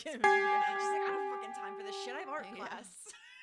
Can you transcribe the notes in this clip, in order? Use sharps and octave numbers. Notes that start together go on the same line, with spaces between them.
G4 G#5 G#6 C7